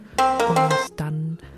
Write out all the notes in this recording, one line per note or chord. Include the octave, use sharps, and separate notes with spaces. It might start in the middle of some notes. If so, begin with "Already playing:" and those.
C4
A#3
C4
C5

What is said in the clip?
und dann